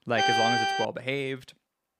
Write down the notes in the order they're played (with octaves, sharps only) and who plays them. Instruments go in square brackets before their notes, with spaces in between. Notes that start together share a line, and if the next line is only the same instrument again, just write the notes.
[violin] G4 G6